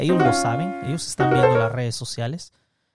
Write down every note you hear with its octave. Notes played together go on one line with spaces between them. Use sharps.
C4 D#4
F#4
C#4 F4
D#4 F#4
F#4 A#4
C#5
A4 C5
A#4 C#5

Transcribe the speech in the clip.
Ellos lo saben, ellos están viendo las redes sociales.